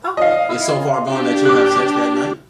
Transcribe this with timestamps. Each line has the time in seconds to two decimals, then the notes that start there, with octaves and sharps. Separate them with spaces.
0.17 D#5 F5
1.10 D4 G4
1.45 D6 F#6